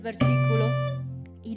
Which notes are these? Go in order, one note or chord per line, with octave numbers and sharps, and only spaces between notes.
C3 B3 C4 D5